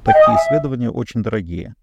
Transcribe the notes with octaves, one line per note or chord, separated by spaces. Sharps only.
G5
D#5
D#6
G#5
E5